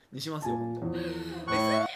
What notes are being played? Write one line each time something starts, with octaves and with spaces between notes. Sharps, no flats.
A#2 G#5 A5
E2 F3
A2 C#6 F#6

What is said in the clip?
にしますよ本当。えそれよ